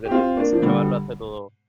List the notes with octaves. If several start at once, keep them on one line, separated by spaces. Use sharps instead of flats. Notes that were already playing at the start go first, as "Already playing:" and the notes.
G4
C4 F4
A#3 D4
F3
D3 G3